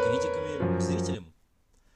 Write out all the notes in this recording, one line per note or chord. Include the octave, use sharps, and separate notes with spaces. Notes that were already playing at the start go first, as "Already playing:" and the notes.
Already playing: F2 A#4 B4 C#5
F#2 F3